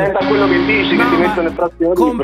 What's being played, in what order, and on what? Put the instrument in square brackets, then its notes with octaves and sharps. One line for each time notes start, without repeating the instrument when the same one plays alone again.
[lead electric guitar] G3 C#4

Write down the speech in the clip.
attento a quello che dici No, che ti metto nel prossimo con libro.